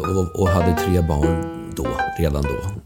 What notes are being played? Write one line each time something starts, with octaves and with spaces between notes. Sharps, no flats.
D#6
D5
A#3
G4
E3
C4
G5
B4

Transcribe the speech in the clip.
och, och hade tre barn då, redan då.